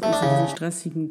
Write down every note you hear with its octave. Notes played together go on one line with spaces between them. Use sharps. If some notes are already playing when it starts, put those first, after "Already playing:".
A3
D4
C#3